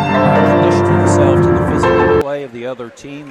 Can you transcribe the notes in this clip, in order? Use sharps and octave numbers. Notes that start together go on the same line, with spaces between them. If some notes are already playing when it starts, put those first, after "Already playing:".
Already playing: G1 G3 F5 A5
G2
C5 E5
G1
A#4 D5
F3
G1
G2
G1
F3
E1
D2
F3
D3
E1 A4 C5
A4 C5